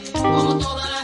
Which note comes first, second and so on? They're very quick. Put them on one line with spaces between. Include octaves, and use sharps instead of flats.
D#4 C4 G4 D#3 D4